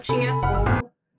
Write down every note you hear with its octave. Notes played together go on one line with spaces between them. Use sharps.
C3 A4 G#5 B5
F1 F#5 B5 F6
G#1 E6
G#1 E2 A2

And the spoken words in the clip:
tinha como